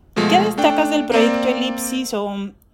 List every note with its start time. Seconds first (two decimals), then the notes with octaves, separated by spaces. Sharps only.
0.16 B2 F3 G#3 A3
0.58 A3 D4 G5
1.12 A#3 C4 D5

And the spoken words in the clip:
¿Qué destacas del proyecto Elipsis o